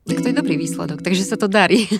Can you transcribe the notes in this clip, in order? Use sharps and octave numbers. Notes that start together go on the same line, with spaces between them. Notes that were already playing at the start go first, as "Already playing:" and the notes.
E3 F3 C4 C#4 E4 B4